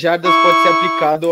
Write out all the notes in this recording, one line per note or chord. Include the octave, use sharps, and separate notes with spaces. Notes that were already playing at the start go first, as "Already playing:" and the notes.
E4 C#6